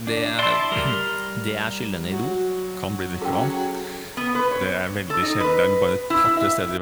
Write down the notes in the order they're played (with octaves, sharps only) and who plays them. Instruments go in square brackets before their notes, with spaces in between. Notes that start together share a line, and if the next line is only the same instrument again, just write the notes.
[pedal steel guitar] D4
E4 D5 E5 A5 C6
G3 A#4 C6
[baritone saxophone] F#3 [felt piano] F#4
[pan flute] C#4 [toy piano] G#4 G5 [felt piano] A4
[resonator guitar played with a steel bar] B3
B4
C#5
A4
D#4
B4
E4
E5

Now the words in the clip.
det, det er skyllende i do? Kan bli drikkevann. Det er veldig sjelden. Det er bare et par-tre steder i